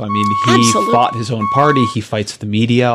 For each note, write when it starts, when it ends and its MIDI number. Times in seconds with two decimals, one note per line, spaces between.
0.10 1.33 85
1.42 1.89 85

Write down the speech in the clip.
I mean, he Absolutely. fought his own party. He fights the media.